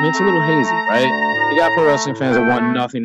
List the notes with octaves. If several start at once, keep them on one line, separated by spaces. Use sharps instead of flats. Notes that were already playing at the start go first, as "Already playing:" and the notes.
Already playing: C4 A#5
A3
A3
A3
A3
D2
A2
A2
A3
A2
A3 G5
A3